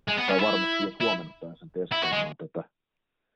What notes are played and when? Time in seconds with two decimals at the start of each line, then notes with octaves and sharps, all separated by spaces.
0.09 G#3
0.18 B3
0.28 C#4
0.39 E4
1.00 E4
1.92 E4
2.02 F#4
2.13 G#3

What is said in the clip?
tai varmasti jos huomenna pääsen testaamaan tätä